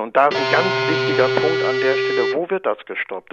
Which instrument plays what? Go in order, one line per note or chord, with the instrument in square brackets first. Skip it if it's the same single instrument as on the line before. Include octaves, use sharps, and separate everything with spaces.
[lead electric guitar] G4 E5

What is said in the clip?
Und da ist ein ganz wichtiger Punkt an der Stelle, wo wird das gestoppt?